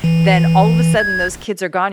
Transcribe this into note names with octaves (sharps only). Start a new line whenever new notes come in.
E3
G#6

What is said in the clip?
then all of a sudden those kids are gone.